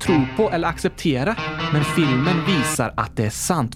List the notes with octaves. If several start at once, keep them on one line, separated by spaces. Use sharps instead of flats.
C3
D#3
E3
D#3
D#3
D3
D#3